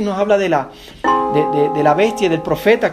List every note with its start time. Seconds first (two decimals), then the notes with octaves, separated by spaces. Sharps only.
0.21 G#4
1.04 C4 E4 G#4 C6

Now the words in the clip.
nos habla de la, de, la bestia del profeta